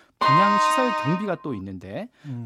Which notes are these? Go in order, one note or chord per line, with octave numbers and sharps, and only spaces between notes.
D#4 C6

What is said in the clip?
분양 시설 경비가 또 있는데 음.